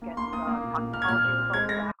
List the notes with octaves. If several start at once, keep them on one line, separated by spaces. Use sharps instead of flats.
A#3
A#3 C6
A#3 D#6
A#3
A#2
A#3
A#2 F6
G#6
A#2 F6
C4
C4
G#3 G#6
G#3 A#6